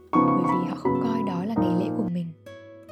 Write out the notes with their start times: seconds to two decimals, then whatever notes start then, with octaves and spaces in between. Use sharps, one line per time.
0.13 C#3 F3 B3 D#4 C#6
0.28 C#6
0.44 C#6
0.49 B5
0.85 C#3 F#3 B3 B5
1.56 A#2 F3 A#3 D#4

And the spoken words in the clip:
bởi vì họ không coi đó là ngày lễ của mình.